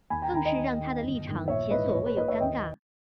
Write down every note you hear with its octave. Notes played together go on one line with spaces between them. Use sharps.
D#2 G#5 B5
G5 A#5
D#3 G5 A#5
D#5 G5
D#2
D#3
G1
G2 D#3
A#1 C#5 E5
G#2 E3 B4 D#5
A#1 C#5
B4
A#2 B4 D#5
C#5 E5
D#2 D#5 G5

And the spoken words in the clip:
更是让他的立场前所未有尴尬。